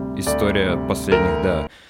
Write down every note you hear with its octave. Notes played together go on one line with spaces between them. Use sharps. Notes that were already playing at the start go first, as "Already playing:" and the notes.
Already playing: D2 C3 G3
D2 D5
C3 G3
D2 A#4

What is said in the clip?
История последних, да,